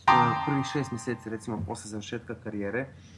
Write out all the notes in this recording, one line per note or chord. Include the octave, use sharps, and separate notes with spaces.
G5 A5 A#5 C6 D6 D#6